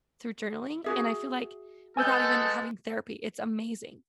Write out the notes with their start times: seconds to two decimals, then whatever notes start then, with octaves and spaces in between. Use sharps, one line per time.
0.84 F#4 G#4 E5
1.97 G#3 B3 A4 G#5 E6 G6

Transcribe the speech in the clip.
through journaling. And I feel like without even having therapy, it's amazing.